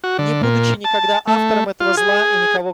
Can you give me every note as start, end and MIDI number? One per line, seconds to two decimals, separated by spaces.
0.04 0.17 66
0.18 0.42 50
0.43 0.74 46
0.84 1.19 81
1.27 1.64 57
1.80 1.96 65
1.97 2.56 68